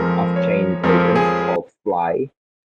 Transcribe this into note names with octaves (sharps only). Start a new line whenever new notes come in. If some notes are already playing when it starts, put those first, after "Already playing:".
Already playing: F2 F3 G#3 A#4
C#5
F2 F3 G#3 A#4
G#4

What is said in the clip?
off-chain token called Fly,